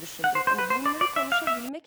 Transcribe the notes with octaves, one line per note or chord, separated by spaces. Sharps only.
F#5
C5
C5
B4
C5
D5
D5
E5
F5
E5